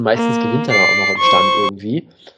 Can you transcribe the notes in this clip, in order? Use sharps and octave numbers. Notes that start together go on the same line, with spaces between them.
A#3
D5 C7
C5 C#6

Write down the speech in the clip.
meistens gewinnt er dann auch noch im Stand irgendwie.